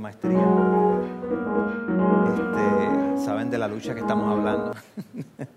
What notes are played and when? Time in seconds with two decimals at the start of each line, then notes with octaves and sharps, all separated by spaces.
0.24 F#3
0.35 G#3
0.45 F#4
0.57 A#4
0.73 G#4
0.89 B3
1.22 B3
1.30 A#3
1.46 G#3
1.55 A#3
1.88 F#3
1.99 G#3
2.10 A#3
2.21 B3
2.36 A#3
2.53 G#3
2.65 B3
2.76 B3
2.87 C#4
3.02 B3
3.85 A#3
4.01 G#3
4.18 G#3
4.34 D#4
4.42 B3
4.50 A#3